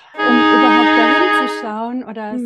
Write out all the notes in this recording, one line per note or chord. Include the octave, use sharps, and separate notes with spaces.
D#4 G#4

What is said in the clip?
um überhaupt dahin zu schauen oder hm.